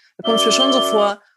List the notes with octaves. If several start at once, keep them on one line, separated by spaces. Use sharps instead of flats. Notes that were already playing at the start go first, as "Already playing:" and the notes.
F#2 D5 E5 G7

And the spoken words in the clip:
Da kommt es mir schon so vor,